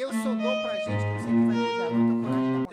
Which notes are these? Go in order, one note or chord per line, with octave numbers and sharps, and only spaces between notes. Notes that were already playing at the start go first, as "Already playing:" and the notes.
A3
D#5
G#2
A#2
A#4
A#2
C3